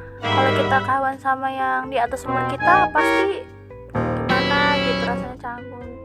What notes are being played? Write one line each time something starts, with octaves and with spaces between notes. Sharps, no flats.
G#2 D#3 G3 A#3 E5 F#5 B5
B2 C4
A#1 D#4 G#5
E4 G4 A#4 C#5
D#1 F3
F#3 B3 C#4 E4